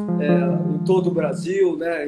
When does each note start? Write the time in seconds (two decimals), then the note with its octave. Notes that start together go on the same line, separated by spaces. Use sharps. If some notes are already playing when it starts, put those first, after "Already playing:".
Already playing: G#3
0.08 F3
0.29 F3
0.51 D#3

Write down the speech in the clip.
é, em todo o Brasil, né?